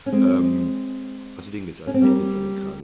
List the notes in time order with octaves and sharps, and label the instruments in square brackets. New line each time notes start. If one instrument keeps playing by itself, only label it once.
[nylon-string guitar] C#4
G#3 C4
C#4
C4
G3 A#3